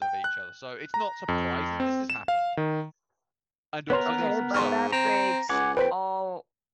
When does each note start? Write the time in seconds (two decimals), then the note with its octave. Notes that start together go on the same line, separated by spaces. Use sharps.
0.02 G5
0.24 F#6
0.94 A#5
1.28 F2
1.80 C4
2.10 E7
2.28 F5
2.57 D#3
3.90 B3 A#4 B4 C#5 C6
4.54 G#2 C6 C#6 F6
4.92 C4 A#5
5.49 C#2 F#5 G#5 D6
5.77 F2 B4 C5 G5 B6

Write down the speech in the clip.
of each other. So it's not surprising this has happened. And also, Okay, but stuff. that breaks all